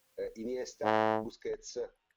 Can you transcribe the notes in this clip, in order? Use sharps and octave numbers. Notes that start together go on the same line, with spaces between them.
A2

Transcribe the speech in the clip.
eh, Iniesta, Busquets